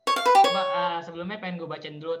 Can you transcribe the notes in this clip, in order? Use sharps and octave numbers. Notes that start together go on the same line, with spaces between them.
C#5
F5
B4
G4
C#5